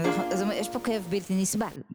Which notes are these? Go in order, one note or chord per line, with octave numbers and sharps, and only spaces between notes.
A#3 D4 F4 G#4 F5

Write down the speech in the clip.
אז, אז יש פה כאב בלתי נסבל,